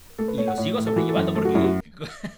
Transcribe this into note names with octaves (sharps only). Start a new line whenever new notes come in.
A3 A4
B4
A3 C#5
F#5
A2 C#5
A2
A4
E3 F#4
A4
F#2
A3 A4
F#4
F#2 E4
F#4